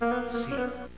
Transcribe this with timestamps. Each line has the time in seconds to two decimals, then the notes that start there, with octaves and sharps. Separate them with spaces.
0.01 A#3
0.12 B3
0.34 A#3
0.51 C#4
0.57 B3